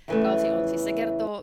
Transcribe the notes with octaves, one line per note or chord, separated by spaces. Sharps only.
E2 C#3 E3 A3